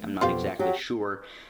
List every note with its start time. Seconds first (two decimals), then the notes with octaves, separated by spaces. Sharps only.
0.21 F2 B2 F4 G4 F5
0.59 F#3 G4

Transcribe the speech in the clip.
I'm not exactly sure.